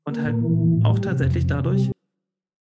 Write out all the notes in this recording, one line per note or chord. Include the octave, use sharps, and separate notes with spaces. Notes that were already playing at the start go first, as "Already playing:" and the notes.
A#3
A#2
E3
E3
A2
G3
C3
F2
C3
C3
G3